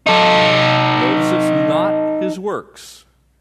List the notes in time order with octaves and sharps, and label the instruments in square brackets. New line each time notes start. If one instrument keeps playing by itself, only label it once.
[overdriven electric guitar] D#4 A4